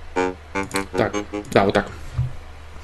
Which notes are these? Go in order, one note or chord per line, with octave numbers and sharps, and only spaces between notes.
F#2
G2
G2
F#2
G#2
G#2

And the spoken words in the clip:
так, да, вот так